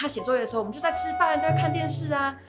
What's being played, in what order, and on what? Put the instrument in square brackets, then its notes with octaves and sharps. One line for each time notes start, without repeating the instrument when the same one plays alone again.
[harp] C#5 F#5 C6
[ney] F#5 [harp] G#5 D#6
[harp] A2 C#3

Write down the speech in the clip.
他写作业的时候，我们就在吃饭，在看电视啊。